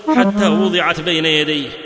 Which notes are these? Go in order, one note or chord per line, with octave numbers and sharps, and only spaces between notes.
D#4
B3
G3
G#3